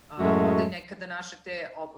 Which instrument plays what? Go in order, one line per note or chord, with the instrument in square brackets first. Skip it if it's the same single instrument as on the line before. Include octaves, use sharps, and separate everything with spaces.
[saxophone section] F#2 A2 G#3 A3 F#4 E5